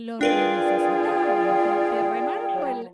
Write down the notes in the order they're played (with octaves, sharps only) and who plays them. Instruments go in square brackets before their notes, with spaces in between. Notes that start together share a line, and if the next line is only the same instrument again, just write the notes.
[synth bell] D4 A#4 B4 [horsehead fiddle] F4 G#4 [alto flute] D5 [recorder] G5